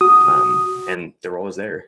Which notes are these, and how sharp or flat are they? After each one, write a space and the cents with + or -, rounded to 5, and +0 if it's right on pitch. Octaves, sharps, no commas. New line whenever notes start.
F#4 +10 D#6 +0